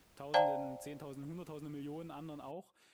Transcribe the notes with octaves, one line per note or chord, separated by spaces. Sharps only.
C5 D5 F5 G5 A5 A#5